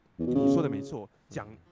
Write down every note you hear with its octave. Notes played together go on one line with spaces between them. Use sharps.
E2
B2
C#3